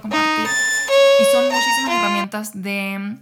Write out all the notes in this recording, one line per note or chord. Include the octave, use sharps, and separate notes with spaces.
D#4
A6
C#5
A#5
F4